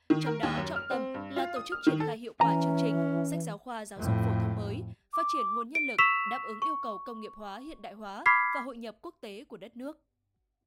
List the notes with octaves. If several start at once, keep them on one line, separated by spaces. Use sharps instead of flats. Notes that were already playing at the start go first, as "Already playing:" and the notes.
D#3
A#4
D#2
F#2
F6
C4
G2
F4
D#6
F6
D#3
A4
E3 C#4 G#5 A#5
F2 A2
D6
D7
C#6 E6 B6 E7 F7
C#6
B5 D6 F6 G#6 B6 C7